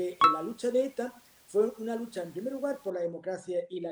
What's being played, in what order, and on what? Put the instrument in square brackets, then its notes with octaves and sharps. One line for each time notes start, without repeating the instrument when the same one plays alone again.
[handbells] C#6 E6